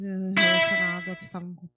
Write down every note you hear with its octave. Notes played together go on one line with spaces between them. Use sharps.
E4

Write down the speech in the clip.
relacionado a que estavam